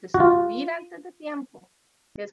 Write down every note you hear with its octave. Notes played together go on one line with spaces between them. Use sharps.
F#4
F4